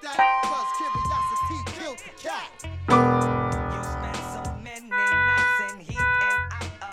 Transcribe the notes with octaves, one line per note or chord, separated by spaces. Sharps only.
G5 A#5 C6
E1 B3 D6
B4
B4